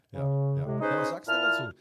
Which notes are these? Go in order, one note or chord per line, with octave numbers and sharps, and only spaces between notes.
C#3
A2 C3 G#3
C#4 D#4 G#4 B4 C5
A#2 E4 A5 F6